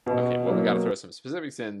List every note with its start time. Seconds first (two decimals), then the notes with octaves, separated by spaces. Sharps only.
0.06 B2
0.46 F#3 A#3